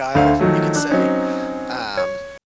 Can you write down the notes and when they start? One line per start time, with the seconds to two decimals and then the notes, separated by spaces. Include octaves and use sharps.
0.15 D2 D3 C5 E5 F5
0.39 D#3 F3 F#3 A3
0.76 D4 F#6
0.91 F#3 C4 C#4 D#4
1.97 C#5